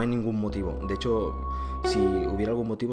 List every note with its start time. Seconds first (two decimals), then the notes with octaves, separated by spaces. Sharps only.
0.49 C2 B4
0.81 C#6
1.84 F#4 F5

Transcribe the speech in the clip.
hay ningún motivo. De hecho, si hubiera algún motivo